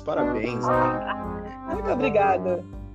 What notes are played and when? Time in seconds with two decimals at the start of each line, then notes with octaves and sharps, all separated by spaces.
0.17 B2 D4
0.42 B2
0.67 C4 D#4
0.93 G#3
1.18 F2
1.43 C4
1.68 G3 E4
1.84 A4
1.93 D3
2.01 A4
2.18 F#2 G#4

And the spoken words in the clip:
Parabéns. Muito obrigada.